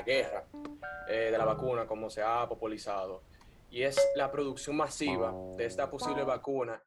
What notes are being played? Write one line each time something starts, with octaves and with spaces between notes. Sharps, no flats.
B4 C#5 D#5 F5
D4
D5 F#5 F6 G6
C2 D#3 G#4 C6 E6
C#5
F#2
B3 D#4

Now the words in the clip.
guerra eh, de la vacuna, como se ha popularizado, y es la producción masiva de esta posible vacuna